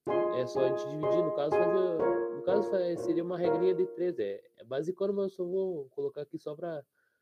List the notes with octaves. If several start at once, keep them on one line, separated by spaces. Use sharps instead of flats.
F4 G#4 D#5 G#5 C6
F4 G#4 D#5 G#5 C6
F4 G#4 D#5 G#5 C6
F4 G#4 D#5 G#5 C6
F4 A#4 C#5 F5
F4 A#4 C#5 F5
F4 A#4 C#5 F5
F4 A#4 C#5 F5